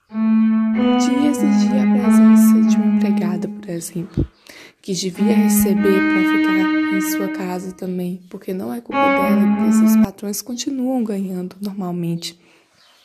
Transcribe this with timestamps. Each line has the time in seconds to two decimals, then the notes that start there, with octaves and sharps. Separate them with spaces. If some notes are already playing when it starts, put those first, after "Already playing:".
0.12 A3
0.75 B3
1.38 G#3
1.69 G#3
2.00 A3
2.64 G#3
5.15 G#3
5.78 D#4
8.92 C#4
9.24 G#3
9.55 A3